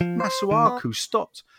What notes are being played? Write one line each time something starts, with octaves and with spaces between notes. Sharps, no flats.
F3
C5
D#3
B3